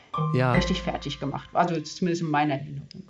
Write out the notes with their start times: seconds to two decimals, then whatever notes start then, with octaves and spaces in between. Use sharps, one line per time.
0.14 D#3 C6 D6
0.53 A1 F3 C5 B6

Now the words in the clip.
Ja. richtig fertig gemacht war. Also zumindest in meiner Erinnerung.